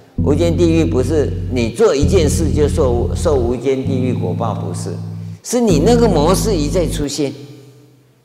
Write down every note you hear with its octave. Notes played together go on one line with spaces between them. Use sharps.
F#1 F#2 E3 B3
F#1 E2 B2 F#3
G#2 E3 A#3 C#4
G#1 G#2 E3 B3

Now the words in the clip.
无间地狱不是你做一件事就受受无间地狱果报，不是，是你那个模式一再出现。